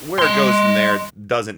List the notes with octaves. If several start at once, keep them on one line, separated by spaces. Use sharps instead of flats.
D#5 C6